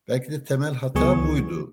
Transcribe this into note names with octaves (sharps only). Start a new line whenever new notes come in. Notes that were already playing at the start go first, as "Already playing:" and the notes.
C#2 F#3 B3 G#4 G#5 C#6
E3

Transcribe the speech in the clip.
Belki de temel hata buydu.